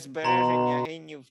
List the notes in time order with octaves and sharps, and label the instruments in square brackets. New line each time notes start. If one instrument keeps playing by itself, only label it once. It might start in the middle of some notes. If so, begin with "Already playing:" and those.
[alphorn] B2 [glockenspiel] A#5 C6